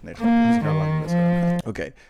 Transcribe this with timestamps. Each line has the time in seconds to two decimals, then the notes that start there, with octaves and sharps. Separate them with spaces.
0.20 A#3
0.64 D#3
1.08 F3